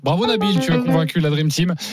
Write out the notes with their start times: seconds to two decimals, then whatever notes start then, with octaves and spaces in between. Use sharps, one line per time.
0.24 A4
0.41 G#4
0.56 C4
0.71 B3
0.88 C4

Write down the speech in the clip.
Bravo Nabil, tu as convaincu la Dream Team.